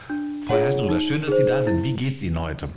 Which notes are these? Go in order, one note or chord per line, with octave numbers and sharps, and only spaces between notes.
D4
F4 G#4 C#5 F#5
D#4
G#4 C5
E4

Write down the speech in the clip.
Frau Herrchenröder, schön, dass Sie da sind. Wie geht es Ihnen heute?